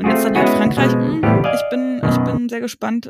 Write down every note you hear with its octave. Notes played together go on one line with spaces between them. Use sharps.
A3 C4 F4 F#4 G#4
G#3 B3 C#4 E4 F#4 G#4
B2 F3 G#3
A2 E3 F3 G3 B3 G4
D5 D#5 F5 G#5
F#2 B2 D#3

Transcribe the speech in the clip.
Und jetzt dann halt Frankreich. Hm, ich bin, ich bin sehr gespannt.